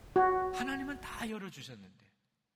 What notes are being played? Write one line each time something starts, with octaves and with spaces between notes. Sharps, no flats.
F#4